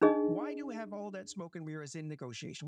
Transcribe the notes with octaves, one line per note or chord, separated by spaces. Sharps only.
D4 D#4 G#4 D#5